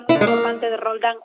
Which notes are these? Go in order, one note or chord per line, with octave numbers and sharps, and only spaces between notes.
E4
D3
G#3
A#3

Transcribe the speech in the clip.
muy importante de Roldán